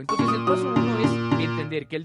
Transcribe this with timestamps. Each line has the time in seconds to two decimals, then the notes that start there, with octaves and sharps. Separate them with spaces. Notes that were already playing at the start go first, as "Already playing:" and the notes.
0.09 C#6
0.19 A#2
0.28 D#6
0.47 F#3 D#6
0.76 A#2
1.04 A#2
1.31 A#2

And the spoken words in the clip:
Entonces, el paso uno es entender que el